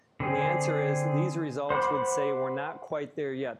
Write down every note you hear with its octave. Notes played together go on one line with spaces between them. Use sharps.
D3 C4 G#4
C5 F#5 B5 D6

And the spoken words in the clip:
And the answer is these results would say we're not quite there yet.